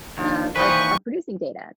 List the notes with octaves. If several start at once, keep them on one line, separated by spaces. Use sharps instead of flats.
D#2 D4
D#2 G#2 E3 G3 B4 C5 D#5 C#6